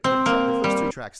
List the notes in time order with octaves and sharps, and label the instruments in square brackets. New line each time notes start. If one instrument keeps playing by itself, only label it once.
[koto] C4
A#3
G3